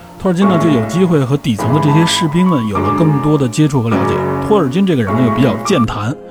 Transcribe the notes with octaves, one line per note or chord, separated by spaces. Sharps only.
B1 A2 G#3 C#6
G#1 G#2 E3 G#3 B5
B5
A5
B5
B5
B5
C#6
F#2 D3 G#3 D6
F#1 F#2 C#3 F#3 C#4 D6
B1 A2 G#3 C#6
C#6
D6